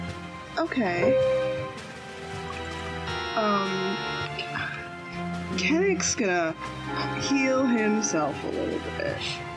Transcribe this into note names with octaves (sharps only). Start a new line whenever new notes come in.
C5
F#4 A#4 G#5 A#5 E6 F6
F#3
G#3 C#4 D4 F4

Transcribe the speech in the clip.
Okay. Um. Kennick's gonna heal himself a little bit.